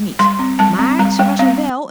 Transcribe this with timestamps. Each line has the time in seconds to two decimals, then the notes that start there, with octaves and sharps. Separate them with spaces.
0.19 G3 C6
0.39 C4
0.59 G3 A5
0.79 C4
0.99 G3 A#5
1.19 G3 G5
1.39 C4 F5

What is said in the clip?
niet. Maar ze was er wel